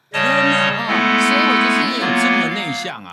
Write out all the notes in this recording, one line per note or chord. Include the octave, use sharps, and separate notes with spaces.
C#3 G3 C#5 D#5 A5 D#6
G#3 A3 B3 E4 A4
F#3 A#3 B3 F4
F5